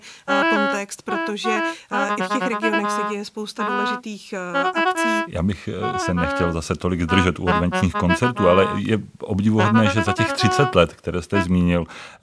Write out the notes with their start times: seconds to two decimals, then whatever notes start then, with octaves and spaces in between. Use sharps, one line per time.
0.28 C#4
0.42 E4
0.56 C#4
1.09 F#4
1.14 E4
1.44 F#4
1.56 E4
1.92 B3
1.98 C#4
2.09 G#3
2.20 F#3
2.30 G#3
2.41 F#3
2.52 G#3
2.62 E4
2.73 E4
2.83 G#3
3.59 G#3
3.68 B3
4.54 C#4
4.64 F#4
4.76 E4
4.85 F#4
4.96 E4
5.82 F#4
5.93 F#4
6.02 E4
6.17 B3
6.24 C#4
7.09 B3
7.47 F#3
7.51 G#3
7.72 F#3
7.94 G#3
8.09 E4
8.23 B3
8.37 G#3
9.59 F#3
9.64 G#3
9.74 B3
9.85 C#4
9.97 E4
10.07 F#4
10.18 E4
10.28 C#4
10.39 F#4
11.35 E4